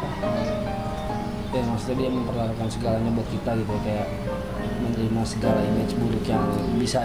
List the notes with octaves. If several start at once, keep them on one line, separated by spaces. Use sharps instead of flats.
A#2 G#3 D#5
D5
D#5
G5
A#2 G#3 G#5
A#5
D#3 G3 A#3 C6
C6
D#3 G3 A#3
A#2 G#3 A#5
D5
C5
A#2 G#3
C3 F3 G#3 C5
C3 F3 G#3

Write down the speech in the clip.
ya. ya maksudnya dia memperlakukan segalanya buat kita gitu ya, kayak menerima segala image buruk yang bisa